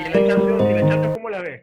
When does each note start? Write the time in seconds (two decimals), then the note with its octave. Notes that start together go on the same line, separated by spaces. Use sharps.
0.14 G3 A#4 D5
0.37 G3
0.59 G#2 C5 D#5
0.82 D#3